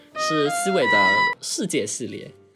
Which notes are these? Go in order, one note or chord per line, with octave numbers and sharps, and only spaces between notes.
D#5
F5
B5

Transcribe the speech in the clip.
是西尾的世界系列